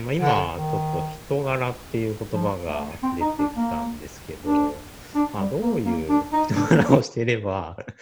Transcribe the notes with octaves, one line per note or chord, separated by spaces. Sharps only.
D3
D#3
F3
A3
C4
D#4
D4
A#3
D4
D4
G3
A#3
A#3
D4
D#4
D4
A#3